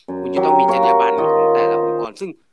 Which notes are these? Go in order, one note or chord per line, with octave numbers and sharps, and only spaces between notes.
F#2
F#3 G4
A#4 C#5 F5
F#4
D#3 F4 D#5
C5